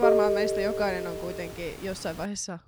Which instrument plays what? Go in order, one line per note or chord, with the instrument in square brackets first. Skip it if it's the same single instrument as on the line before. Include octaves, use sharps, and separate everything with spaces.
[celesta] G4 A4 D#5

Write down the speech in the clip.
varmaan meistä jokainen on kuitenkin jossain vaiheessa